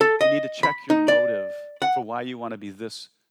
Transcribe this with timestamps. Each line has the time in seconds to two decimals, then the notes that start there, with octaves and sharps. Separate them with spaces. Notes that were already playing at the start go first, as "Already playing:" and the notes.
0.01 A4
0.21 D#5
0.63 B5
0.90 D#4
1.08 D5
1.82 F#5